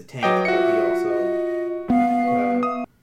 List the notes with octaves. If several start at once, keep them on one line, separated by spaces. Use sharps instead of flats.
F#3 B4 D#5 G5 D6
F4 F#4 E5 C#7
D#5
B3 F5
B4 C#6
E5 F5 D#6